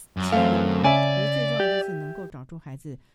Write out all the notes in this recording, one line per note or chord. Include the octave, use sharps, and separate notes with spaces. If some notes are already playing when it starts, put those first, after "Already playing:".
F#2
A3 C4 F5
C#3 D5 E5 G#5
G4